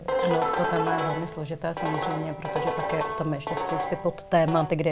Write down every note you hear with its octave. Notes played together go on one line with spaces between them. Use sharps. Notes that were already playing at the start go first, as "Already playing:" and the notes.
C4 C5
C4 C5
B3 B4
A3 A4
G3 G4
A3 A4
A3 A4
F#3 F#4
E3 E4
A3
G3
A3
G3
F#3
G3
G3
B3
A3
G3
A3
A3
A3
F#3
F#3
G3
F#3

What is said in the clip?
věci. Ano, to téma je velmi složité samozřejmě, protože pak je tam ještě spousty podtémat, kde